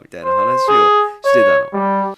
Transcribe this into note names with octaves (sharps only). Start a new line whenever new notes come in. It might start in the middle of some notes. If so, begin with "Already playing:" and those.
C5
G#4
C#5
G3